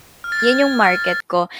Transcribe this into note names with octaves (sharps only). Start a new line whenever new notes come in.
F6
A6
G#6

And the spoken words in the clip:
yun yung market ko.